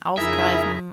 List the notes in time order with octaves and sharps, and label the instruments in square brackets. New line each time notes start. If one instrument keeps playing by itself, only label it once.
[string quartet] F2 C#3 F3 [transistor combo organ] D#4 G#4 A#4 [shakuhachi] E4 [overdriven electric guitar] E5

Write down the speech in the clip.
aufgreifen